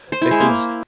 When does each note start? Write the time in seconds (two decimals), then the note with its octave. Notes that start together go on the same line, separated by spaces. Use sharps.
0.12 C5
0.22 E4
0.31 G#3
0.40 A#3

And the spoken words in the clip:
because